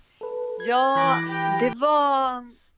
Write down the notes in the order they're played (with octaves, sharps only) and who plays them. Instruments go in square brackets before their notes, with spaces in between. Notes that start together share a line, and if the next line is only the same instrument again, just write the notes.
[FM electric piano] A4 B4
G#6
[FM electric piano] E3 B5 A#6 [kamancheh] D6 F#6
[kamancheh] G4 G5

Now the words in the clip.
Ja, det var